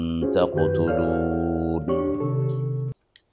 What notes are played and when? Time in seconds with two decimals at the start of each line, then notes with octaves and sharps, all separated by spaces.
0.22 C#4 F4 F#4 G#4 C5
0.54 F#2 D#3 F#4 G4 B4 G6
0.88 A4 C#5 D5 F5 F6
1.88 D4 G4 C#5 C#6
2.20 C3 D#3 A4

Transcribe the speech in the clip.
تقتلون۔